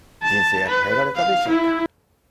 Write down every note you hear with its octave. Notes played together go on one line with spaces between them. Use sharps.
A5
B4
F5
E4